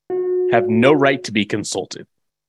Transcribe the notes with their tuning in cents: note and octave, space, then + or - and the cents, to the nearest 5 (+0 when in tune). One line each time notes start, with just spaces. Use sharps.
F#4 -30